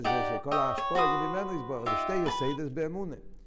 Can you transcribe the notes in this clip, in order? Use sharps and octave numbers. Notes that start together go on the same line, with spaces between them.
D#4 G4 D5 F#5
C#5 D#5 E5 G5
C#5
F#4 B4 C5 D#6
D#4 F4 G4 E5
B4 A5 B5